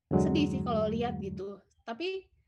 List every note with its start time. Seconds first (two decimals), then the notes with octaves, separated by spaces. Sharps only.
0.11 E2 G2 D3 F#3 G#3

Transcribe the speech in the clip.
sedih sih kalau lihat gitu. Tapi